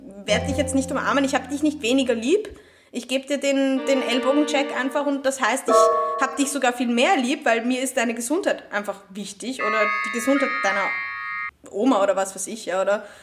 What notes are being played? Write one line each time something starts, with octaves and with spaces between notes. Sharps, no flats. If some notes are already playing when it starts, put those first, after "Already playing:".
F2 C5 G5
A#3 D4
A#4 D#5 E5 C#6
C#6 D#6 A6 B6 C7 E7
G#6 C7 C#7
F6 A#6 D7
C7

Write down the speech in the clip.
werde dich jetzt nicht umarmen, ich habe dich nicht weniger lieb, ich gebe dir den, den Ellbogencheck einfach und das heißt, ich habe dich sogar viel mehr lieb, weil mir ist deine Gesundheit einfach wichtig oder die Gesundheit deiner Oma oder was weiß ich, ja, oder